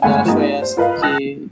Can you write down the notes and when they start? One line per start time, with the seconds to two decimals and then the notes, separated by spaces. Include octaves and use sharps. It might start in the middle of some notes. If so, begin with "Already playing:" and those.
0.02 G1 G#3 A3 F#5 G#5
0.25 F3 A3 B3 D#4 G4
0.43 D5
0.62 C5
0.77 F4 A#4 B4 D#5 F5
1.01 G5 A5 E6 F#6 A#6